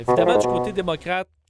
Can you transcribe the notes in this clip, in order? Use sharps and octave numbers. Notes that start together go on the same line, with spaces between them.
B2
A2
F3
G#2
B2